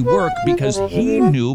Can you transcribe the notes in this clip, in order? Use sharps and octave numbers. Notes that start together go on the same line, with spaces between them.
B4
F#5
F5
F4
G#3
G3
F2
A2
F#4